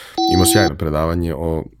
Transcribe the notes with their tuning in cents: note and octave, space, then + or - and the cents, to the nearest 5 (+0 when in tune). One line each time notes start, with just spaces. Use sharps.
E4 +20 F#5 +25